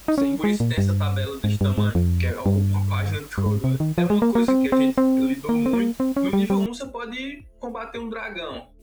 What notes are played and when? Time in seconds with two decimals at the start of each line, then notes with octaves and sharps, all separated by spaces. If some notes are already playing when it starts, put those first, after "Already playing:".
0.08 D#4
0.18 C#4
0.44 G#3
0.60 A#2
0.78 G2
1.44 G#2
1.61 G2
1.78 G#2
1.95 F2
2.46 G2
3.38 G2
3.46 G#2
3.64 C3
3.80 D#3
3.98 F3
4.10 G#3
4.22 A#3
4.35 A#3
4.48 C4
4.72 C4
4.98 C4
5.49 A#3
5.66 C4
5.73 A#3
6.00 C4
6.17 C#4
6.33 G3
6.50 G3